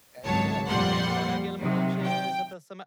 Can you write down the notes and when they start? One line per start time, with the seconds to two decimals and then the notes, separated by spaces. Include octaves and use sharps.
0.23 G#1 C#2 F#3 C#5 A5
0.67 F2 A#2 G3 F#5 C6
1.59 C3 D#3 F#3
2.04 G5